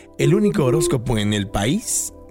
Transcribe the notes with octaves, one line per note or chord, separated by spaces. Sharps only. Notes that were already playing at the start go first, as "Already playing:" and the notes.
F4
F4
G#4
G#3
F4